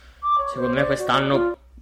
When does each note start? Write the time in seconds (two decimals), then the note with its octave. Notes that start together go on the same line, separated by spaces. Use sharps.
0.23 D6
0.38 C#5
0.57 C5
0.76 D5
0.99 F#4
1.12 D5
1.32 F4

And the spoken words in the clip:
Secondo me quest'anno